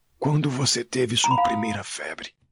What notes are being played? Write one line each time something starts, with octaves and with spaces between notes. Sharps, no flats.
A#5
B5
F5
D#6